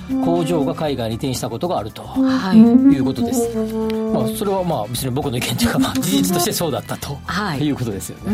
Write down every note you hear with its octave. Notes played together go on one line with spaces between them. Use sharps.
C4
C4
A3
A#3
C4
C#4
C4
A#3
C4
A#3
A3
A3
A#3
C4
C4
C#4
F4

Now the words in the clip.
工場が海外に移転したことがあると、はい、いうことです。まあ、それはまあ別に僕の意見というか、まあ、事実としてそうだったと、 はい、いうことですよね。